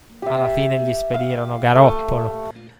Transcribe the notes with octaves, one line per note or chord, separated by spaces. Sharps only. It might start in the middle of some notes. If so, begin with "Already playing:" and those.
G4 E5
F5
A3